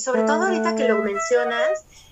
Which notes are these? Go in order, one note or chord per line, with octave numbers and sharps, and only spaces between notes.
A3 E5
A3 F#5
E5
E5
D#5
F#5
E5
D#5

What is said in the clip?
sobre todo ahorita que lo mencionas,